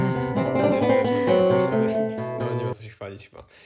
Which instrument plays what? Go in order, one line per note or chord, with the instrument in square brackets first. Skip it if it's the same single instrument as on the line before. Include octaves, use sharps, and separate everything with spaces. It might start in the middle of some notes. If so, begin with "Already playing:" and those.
Already playing: [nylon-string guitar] C3
B3
C3 C4
D4
C4
G3 D4
C4
B3 D4
C4
B3
F#3 C4
C3
A3
A3
B2
B2